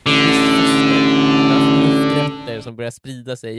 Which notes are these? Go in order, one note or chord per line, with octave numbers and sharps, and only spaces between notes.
A1 D3